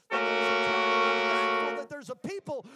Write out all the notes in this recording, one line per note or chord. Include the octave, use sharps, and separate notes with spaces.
A3 A#3 C#4 F#4 A#4